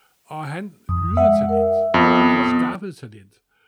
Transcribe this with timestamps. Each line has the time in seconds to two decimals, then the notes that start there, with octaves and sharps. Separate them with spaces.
0.89 F2 D#6
1.17 G#3 E5 F#5
1.49 A#4
1.94 F2 B3 D#6